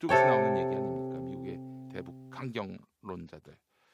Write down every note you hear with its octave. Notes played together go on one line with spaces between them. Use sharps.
C3 A4 C#5 G5